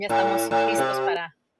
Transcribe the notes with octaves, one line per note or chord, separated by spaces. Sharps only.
A2
A2
C3